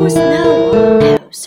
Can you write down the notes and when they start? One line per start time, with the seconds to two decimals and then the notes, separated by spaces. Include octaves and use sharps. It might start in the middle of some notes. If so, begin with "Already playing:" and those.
Already playing: E3 A#4
0.16 E4
0.44 A#4
0.73 A3
1.00 D3